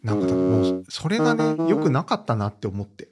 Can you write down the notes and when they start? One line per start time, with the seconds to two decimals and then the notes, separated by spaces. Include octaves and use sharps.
0.10 G#2
0.21 F#2
1.19 D#3
1.39 D#3
1.58 E3
1.73 C#3
1.77 D#3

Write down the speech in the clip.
なんかだからもう、それがね、良くなかったなって思って。